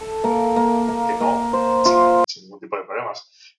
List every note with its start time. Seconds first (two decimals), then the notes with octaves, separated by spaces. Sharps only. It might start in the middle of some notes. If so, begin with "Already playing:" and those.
Already playing: A4
0.24 A#3
0.56 A#3
0.88 A#3
1.20 A#3
1.53 C5
1.85 F4